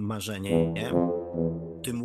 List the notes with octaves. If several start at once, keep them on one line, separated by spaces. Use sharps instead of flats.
E2
F2
E2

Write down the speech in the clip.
marzeniem, tym